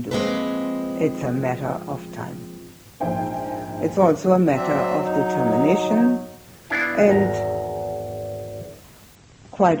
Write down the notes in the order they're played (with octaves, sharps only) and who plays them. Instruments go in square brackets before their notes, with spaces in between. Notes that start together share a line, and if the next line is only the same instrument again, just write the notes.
[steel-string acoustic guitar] F3 G#3 A#3 C4 D4 B4
[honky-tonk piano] A#1 G#2 C5 E5 G5 G#5
[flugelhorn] F#3 [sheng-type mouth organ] C4 D4 E5
[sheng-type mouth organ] D#4
[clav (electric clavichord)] B3 D4 E4 F5 G#5
G#1 E2 A#5